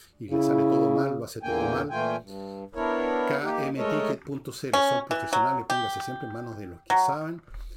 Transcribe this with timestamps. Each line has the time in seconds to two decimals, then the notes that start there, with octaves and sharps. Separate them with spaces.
0.31 C#3 E4
1.43 E2 A#2 D3 A#3 G5 G#5
1.90 A#2 E3 A3 F4 G5 G#5
2.21 G2
2.75 B3 D4 E4 A#4 C#5
3.42 A#3 D#4 G4
3.77 G#3 A3 A4 A#4 C#5 D#5
4.73 C#4
5.11 E3
5.33 F#3
5.70 G4
6.90 F#3